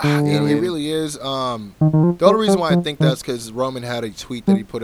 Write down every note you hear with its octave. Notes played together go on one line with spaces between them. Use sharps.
D3
D#3
D#3
F3
G3
G3
F3
D#3
G3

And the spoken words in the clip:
You know it, I it really is. Um, the only reason why I think that's because Roman had a tweet that he put